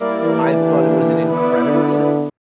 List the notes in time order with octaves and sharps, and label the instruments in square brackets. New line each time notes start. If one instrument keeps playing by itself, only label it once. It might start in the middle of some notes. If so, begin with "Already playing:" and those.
Already playing: [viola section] G3 A#3 E4 A#4 D5
[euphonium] E3
[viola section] D3 A#3 D4 G4
B3 E4 B4 D5
[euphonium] D3